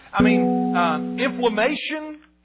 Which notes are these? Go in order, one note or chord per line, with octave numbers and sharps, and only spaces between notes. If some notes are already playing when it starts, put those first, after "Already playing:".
F#3 B3 G#4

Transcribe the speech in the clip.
I mean, uh, inflammation